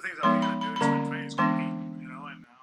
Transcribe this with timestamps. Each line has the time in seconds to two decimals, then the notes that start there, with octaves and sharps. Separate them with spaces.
0.23 F3 G#3 B3 D#4 C6
0.42 B5
0.61 B5
0.76 B5
0.81 D3 G3 A#3 C#4 A#5
1.38 E3 G#3 B3 D4 C6